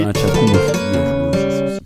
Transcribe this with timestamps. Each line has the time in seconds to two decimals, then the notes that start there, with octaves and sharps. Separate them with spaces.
0.15 D3 B4 C#5
0.27 A#4
0.34 A4 B4
0.47 B4
0.54 A#3 A#4 C5
0.68 D5
0.74 B4 C#5
0.93 C#3
1.33 G3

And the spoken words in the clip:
Dans la chatroom, Mofti a joué aussi, aussi.